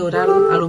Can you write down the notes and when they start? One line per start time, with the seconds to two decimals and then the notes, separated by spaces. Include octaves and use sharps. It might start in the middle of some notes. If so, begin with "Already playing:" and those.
0.14 A4
0.26 G4
0.38 A4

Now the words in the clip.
orar a lo